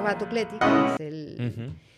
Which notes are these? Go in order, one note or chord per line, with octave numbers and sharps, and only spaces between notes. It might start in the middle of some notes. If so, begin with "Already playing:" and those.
Already playing: A#1 A#2 A#3
B2 G#3 C#4 E4 D#5 F#5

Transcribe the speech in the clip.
Cleti, que es el...